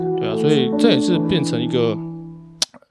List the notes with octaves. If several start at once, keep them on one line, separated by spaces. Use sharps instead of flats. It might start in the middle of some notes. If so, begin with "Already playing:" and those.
Already playing: E3 F#4
A3
D4
E3